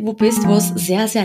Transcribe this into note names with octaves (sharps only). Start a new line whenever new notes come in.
A3
A#3
G#3
F3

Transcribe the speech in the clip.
wo bist, wo es sehr, sehr